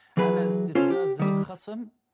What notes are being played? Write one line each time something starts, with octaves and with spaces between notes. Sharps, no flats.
E3 F#3 G#4 B4 B5
C#4 F4 A4 C5
G4
D#3 G3